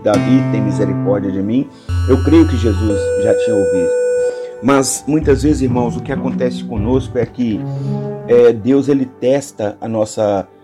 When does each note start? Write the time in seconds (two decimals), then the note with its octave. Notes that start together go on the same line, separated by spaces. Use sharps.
0.14 C3
1.89 F2
2.90 B4
5.22 C2 G2
5.68 A2 D3 E3 A#3
6.15 F3 F#3 B3
6.76 B1 E2 G#2 B2
7.52 C#3
7.86 G#3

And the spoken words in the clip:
Davi, tem misericórdia de mim. Eu creio que Jesus já tinha ouvido. Mas muitas vezes, irmãos, o que acontece conosco é que é, Deus ele testa a nossa